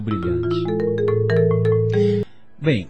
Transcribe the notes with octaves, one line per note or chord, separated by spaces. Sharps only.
E4
A2 F4
E3 F4
E4
G#3 A4
A#4
A2
G#4
A2 A4
E3 A#4
A4
A2
A4
A2
G3 G#4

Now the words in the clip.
brilhante. Bem,